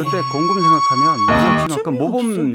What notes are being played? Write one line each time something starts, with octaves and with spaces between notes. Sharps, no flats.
C#6
D#2 D#5 D6